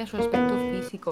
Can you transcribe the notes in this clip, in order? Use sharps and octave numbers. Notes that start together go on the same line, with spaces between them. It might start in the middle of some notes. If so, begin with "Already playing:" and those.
A#3
B3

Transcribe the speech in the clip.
a su aspecto físico.